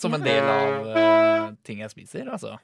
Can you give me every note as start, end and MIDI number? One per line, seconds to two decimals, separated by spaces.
0.25 0.77 49
0.95 1.41 64